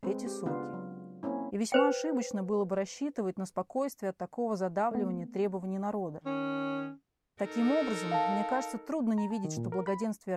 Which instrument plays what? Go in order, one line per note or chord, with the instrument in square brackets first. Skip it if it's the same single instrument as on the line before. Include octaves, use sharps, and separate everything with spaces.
[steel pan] G#3 C4 B4
G4
C#3 B3 D4 F4
F#3
A#3 C4 C#4 E4
[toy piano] B4 C5 G5
[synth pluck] A3 B3
[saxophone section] D#3 C#4
[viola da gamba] D#4 A4 A#4
[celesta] F5 A5
[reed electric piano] A#5
A5
D#3
A#2
A#4
B5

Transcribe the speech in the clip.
эти соки. И весьма ошибочно было бы рассчитывать на спокойствие от такого задавливания требований народа. Таким образом, мне кажется, трудно не видеть, что благоденствие